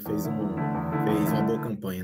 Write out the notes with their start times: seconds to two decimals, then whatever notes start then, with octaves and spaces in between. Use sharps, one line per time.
0.06 E2
0.24 D3 A3 E4
0.41 E2
0.57 D3 A3 E4
0.75 E2
0.92 D3 A3 E4
1.08 E2
1.26 D3 A3 E4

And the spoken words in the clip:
fez, um, fez uma boa campanha